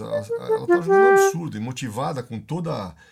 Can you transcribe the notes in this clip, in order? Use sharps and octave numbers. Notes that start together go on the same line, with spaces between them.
D5
A#4
A4
F4
G4